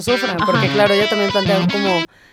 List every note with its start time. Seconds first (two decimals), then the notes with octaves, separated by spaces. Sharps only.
0.08 G3
0.40 C6
0.54 C#3
0.67 C#3
0.86 C#5
1.01 E4
1.30 B4
1.46 F3
1.69 C#4
1.85 E4